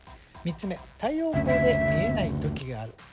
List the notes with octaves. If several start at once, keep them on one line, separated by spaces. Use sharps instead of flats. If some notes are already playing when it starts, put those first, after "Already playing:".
F#1 D2 C#4 E5
E5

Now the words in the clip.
3つ目太陽光で見えない時がある。